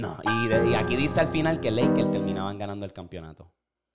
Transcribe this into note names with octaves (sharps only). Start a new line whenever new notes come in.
G#5 D6 G6
B1 F2 G#4
D#3 G3 B3 D#4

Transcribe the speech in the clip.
No, y, de- y aquí dice al final que Lakers terminaban ganando el campeonato.